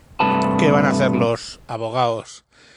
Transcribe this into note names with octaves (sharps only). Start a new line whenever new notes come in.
G2 C3 A3 B4 A5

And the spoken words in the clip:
¿Qué van a hacer los abogados